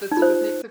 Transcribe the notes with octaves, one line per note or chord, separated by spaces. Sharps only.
D#4
F4
C5